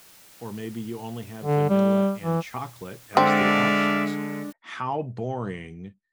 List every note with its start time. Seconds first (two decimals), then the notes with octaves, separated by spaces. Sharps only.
1.44 D3
1.70 G3
2.23 E3
3.17 D3 G#3 C4 D5 E5 F5